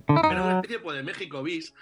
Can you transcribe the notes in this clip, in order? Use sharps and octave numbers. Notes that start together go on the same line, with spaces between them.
D3
E4
D#4
F#3